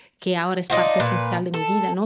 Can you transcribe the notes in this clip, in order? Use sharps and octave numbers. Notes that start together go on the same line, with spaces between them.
D4 D#4 F4 F#4
A#2 B4
A4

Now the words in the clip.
que ahora es parte esencial de mi vida, ¿no?